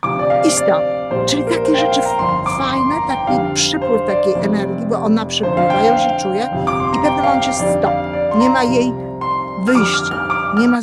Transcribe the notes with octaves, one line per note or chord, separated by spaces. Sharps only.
D2 C3 F3 D6
D5
F5
D5
A#1 A#2 G3 C5
C5
A#4
C5
G5
F5
F5
A#5
G1 F2 F3 C6
D6
C6
A#5
G5
F2 D3 G3 F5
C5
D5
F1 F2 C3
F2 D3 F3 C5
F5
G5
F5
F5
G1 F2 C3 F3
D6
C6
A#5
G5
F5
F5
F2 D3 G3 D5
F5
D5
C6
A#5
C2 C3 F3
C6
F6
F2 D3 G3 D6
F6
F6
D6
F6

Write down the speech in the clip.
I stop. Czyli takie rzeczy fajne, taki przypływ takiej energii, bo ona przypływa, ją się czuje i w pewnym momencie stop. Nie ma jej wyjścia. Nie ma